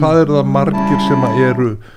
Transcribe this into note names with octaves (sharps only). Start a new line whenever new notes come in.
G3
C#3 E4 A5